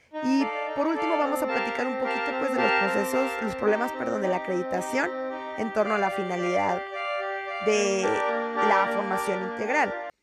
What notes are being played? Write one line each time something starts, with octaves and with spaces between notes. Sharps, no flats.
D#4
A4 D5 F5
D#4
A4 D5 F5
C4
G4 A#4 F5 A5
C4
G4 A#4 F5 A5
C4
G4 A#4 F5 A5
C4
G4 A#4 F5 A5
C4
D#4 G4
C4
D#4 G4
C4
D#4 G4
C4
D#4 G4
G4
D5 F5
G4
D5 F5
G4
D5 F5
G4
D5 F5
A#3
D4 G4 A#4 D5
A#3
D4 G4 A#4 D5
A#3
D4 G4 A#4 D5
A#3
D4 G4 A#4 D5
F4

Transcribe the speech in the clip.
y por último vamos a platicar un poquito pues de los procesos, los problemas, perdón, de la acreditación en torno a la finalidad de la formación integral.